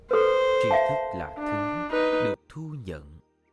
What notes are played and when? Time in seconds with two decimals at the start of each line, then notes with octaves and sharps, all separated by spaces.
0.11 A4 B4 C5
0.71 E5 F5 A5
1.38 D4
1.91 D#4 B4